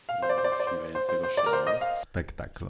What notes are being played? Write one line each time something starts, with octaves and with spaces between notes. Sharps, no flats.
F5
C5
D5
C5
D5
C5
D5
C5
C5
C5
C5
D5
A#4
C5
D#5
F5